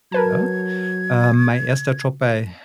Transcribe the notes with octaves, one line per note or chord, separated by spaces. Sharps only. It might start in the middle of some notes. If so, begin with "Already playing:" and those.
F#3 A#4 B4 A5 G#6